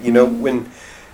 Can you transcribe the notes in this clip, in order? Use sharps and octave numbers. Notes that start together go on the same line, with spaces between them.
A#3